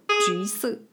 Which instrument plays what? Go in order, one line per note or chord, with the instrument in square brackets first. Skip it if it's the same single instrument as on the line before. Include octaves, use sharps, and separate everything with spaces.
[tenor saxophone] G#4